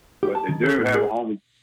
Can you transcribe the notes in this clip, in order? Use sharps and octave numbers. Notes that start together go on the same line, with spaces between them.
G4
A5
D#3
A4
A2
G#4